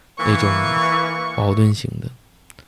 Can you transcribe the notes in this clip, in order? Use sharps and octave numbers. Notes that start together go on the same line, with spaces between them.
E3 A#3 C#6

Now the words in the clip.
那种矛盾型的，